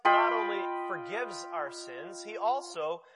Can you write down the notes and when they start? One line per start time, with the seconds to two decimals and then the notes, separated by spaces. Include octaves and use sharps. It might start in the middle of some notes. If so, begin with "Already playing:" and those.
0.05 F4 D#5 G5 B5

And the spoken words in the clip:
not only forgives our sins, He also